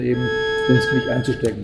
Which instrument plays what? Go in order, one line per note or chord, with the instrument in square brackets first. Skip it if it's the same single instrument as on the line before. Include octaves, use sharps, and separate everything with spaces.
[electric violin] A4 G#6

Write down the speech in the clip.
eben uns nicht anzustecken,